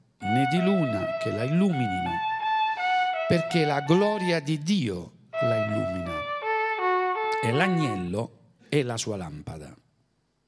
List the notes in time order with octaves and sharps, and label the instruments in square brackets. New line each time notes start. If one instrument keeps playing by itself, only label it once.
[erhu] F#5
E5
F#5
A5
A5
F#5
E5
F#5
A5
E5
E5
D5
A4
F#4
A4
F#4